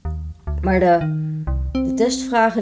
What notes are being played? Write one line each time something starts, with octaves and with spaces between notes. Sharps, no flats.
D#2
D2
D#3
C2
C4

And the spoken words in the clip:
Maar de, de testvragen,